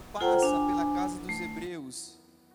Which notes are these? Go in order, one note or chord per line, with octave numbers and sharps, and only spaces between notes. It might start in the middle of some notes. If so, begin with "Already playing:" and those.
F4 A4 C5 F#5 G5 A#5
D4 G#5
A3